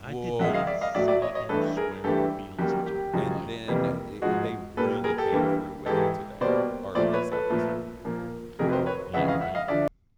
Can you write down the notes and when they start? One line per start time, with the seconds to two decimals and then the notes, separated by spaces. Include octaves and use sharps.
0.40 F#2 D#3 G#3 E5 F#5
0.53 D#5 F5
0.67 D5 E5
0.81 D#5 F5
0.94 A2 F#3 A3 D5 E5
1.08 D5 E5
1.22 C#5 D#5
1.35 C#5 D#5
1.49 G2 E3 A3 A4 B4
1.77 G#4 A#4
2.04 G2 E3 A3 G4 A4
2.59 F#2 D#3 G3 A#3 G4
2.86 G4
3.13 F#2 C#3 F3 G#3
3.68 F2 C3 E3 G3 A#3
4.22 G#2 F3 G#3 F#4
4.77 A#2 G3 A#3 A4 B4
5.04 G#4 A#4
5.18 G4 A4
5.32 G2 E3 G3 A#3
5.86 G#2 E3 G#3 G4 A4
6.41 B2 G3 A#3 C5 D5
6.95 A#2 F3 A3 C5 D5
7.13 B4 C#5
7.32 A4 B4
7.50 A#2 F3 A3
8.05 A#2 F3 A#3
8.59 F2 C3 D#3 F#3 A3 G#4 A#4
8.69 B4
8.73 A#4 C5
8.86 B4 C#5
9.14 F2 C#3 E3 G#3 E5 F#5
9.28 D#5 F5
9.41 E5 F#5
9.55 D#5 F5
9.68 D3 F3 D5 E5